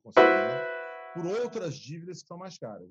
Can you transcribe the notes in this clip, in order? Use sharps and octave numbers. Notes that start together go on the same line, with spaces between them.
E4 F#4 B4 C5 E5